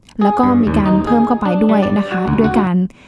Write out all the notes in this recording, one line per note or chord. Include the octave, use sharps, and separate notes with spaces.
G#4
G2
D#2
D#4
G#4
D4
G3
D5
F#4
D2
F#4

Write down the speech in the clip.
แล้วก็มีการเพิ่มเข้าไปด้วยนะคะ ด้วยการ